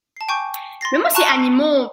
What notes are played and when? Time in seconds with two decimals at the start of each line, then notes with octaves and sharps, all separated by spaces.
0.16 A5 C7
0.29 G5 G#5 C#6 D6 G6
0.81 C6 A6 A#6 C7
1.15 A5 A#5 C#6 F#6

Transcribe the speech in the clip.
Mais moi, c'est animaux.